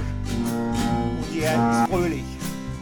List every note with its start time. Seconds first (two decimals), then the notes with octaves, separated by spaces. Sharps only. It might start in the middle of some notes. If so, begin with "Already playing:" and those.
0.31 A#2
1.51 A#2